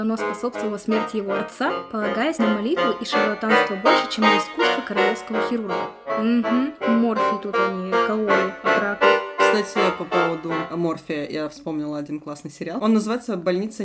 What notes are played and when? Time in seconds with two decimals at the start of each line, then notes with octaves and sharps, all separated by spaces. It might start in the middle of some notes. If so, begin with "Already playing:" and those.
0.17 G#2 E3 G#3
0.53 G#2 E3 G#3
0.91 D3 F3 A#3 D#4
1.27 D3 F3 A#3 D#4
1.65 F#2 C#3 F3
2.01 F#2 C#3 F3
2.38 E2 C#3 F3
2.74 E2 C#3 F3
3.12 D#3 F#3 B3 D4
3.48 D#3 F#3 B3 D4
3.85 D#3 G#3 C4 D#4
4.22 D#3 G#3 C4 D#4
4.59 F#3 B3 D4 F4 A#4
4.95 F#3 B3 D4 F4 A#4
5.33 G#2 D#3 F#3 A#3
5.69 G#2 D#3 F#3 A#3
6.06 E2 C#3 E3 A3
6.43 E2 C#3 E3 A3
6.80 F#2 D3 G3 C4
7.16 F#2 D3 G3 C4
7.53 A#2 F3 A#3
7.91 A#2 F3 A#3
8.28 F#2 D3 F3 A3
8.64 F#2 D3 F3 A3
9.01 G3 B3 D4 F4 A#4
9.38 G3 B3 D4 F4 A#4
9.74 F3 A#3 D#4 F#4 A4
10.11 F3 A#3 D#4 F#4 A4
10.48 F2 C3 F3 A3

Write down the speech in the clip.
оно способствовало смерти его отца, полагаясь на молитвы и шарлатанство больше, чем на искусство королевского хирурга. Угу, морфий тут они кололи от рака. Кстати, по поводу морфия я вспомнила один классный сериал. Он называется «Больница